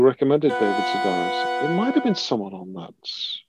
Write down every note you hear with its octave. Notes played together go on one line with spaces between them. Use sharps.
B3 F4 B4 F#5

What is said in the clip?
recommended David Sedaris. It might have been someone on that